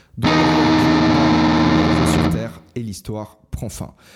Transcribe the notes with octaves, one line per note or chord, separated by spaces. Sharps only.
E2 D#4